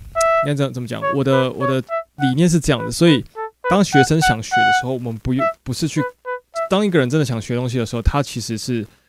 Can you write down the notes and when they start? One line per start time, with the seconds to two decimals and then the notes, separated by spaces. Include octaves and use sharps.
0.16 E5
1.03 C#5
1.32 B4
1.61 C#5
1.90 E5
2.20 F#5
2.78 B4
3.06 B4
3.36 A4
3.64 B4
3.93 F#5
4.22 F#5
4.52 F#5
5.39 E5
5.98 B4
6.26 B4
6.55 E5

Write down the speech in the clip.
应该这怎么讲？我的我的理念是这样的，所以当学生想学的时候，我们不不是去当一个人真的想学东西的时候，他其实是